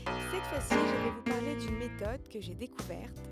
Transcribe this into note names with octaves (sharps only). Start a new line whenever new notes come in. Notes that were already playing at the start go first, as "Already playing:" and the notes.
B1
F2 G#3 A#3 C4 D4
A#3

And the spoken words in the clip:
Cette fois-ci, je vais vous parler d'une méthode que j'ai découverte,